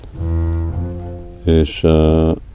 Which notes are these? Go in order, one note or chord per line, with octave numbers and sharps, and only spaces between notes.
E2
F2